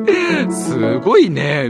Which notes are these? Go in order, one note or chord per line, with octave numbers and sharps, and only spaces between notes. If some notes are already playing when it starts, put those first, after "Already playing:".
Already playing: A3
E4
F#3
E4
E3
C#4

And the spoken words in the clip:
すごいね。